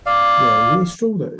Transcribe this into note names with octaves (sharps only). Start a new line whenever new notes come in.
D5 F5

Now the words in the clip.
yeah, he, he strolled it.